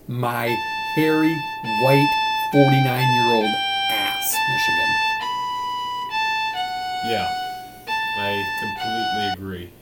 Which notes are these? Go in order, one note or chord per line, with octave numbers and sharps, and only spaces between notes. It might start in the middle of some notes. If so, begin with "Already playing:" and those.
A5
A5
G5
A5
G5
A5
B5
A5
F#5
A5
F#5